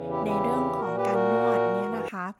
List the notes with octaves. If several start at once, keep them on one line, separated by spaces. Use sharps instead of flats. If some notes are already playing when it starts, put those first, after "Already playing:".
Already playing: E2 C#3 E3
E4 G4
E4 G4
A#2 F#4 A#4
G4 B4
F#4 A#4
G2 E3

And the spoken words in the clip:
ในเรื่องของการนวดเนี่ยนะคะ